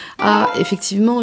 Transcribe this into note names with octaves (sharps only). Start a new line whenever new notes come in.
G4
D#4
A4
B4
F5